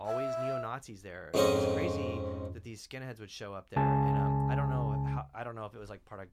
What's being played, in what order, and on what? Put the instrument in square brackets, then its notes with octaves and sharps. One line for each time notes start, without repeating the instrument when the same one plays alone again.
[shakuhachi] E5
[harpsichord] F2 G#2 C4 C#4 D#5
[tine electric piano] C#2 C#3 G#5 A5